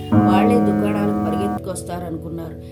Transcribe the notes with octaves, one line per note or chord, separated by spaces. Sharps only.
G#2